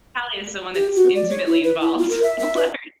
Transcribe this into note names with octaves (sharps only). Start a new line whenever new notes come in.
G4
F#4
D5
C#5
E4
B4
E4
F4
A#4
E5
E5
B4